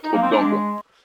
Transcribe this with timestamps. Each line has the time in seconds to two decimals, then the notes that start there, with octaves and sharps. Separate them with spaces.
0.04 D#4
0.13 A#3
0.23 C4
0.32 D4
0.41 G#3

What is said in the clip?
trop dedans, quoi.